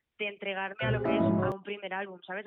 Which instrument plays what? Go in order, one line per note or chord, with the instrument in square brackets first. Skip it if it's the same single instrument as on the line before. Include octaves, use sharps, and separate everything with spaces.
[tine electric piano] C#2 B2 C5 F#6
G4 G#4
A3 A#3 C#4 E4 D#5 E5
G#2 F3 F#3 G#3 E4
A1 C#3 F#4 C#5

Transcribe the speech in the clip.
de entregarme a lo que es a un primer álbum, ¿sabes?